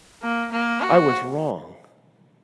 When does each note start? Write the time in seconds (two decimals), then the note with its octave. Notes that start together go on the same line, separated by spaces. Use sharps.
0.23 A#3
0.52 A#3
0.81 F#4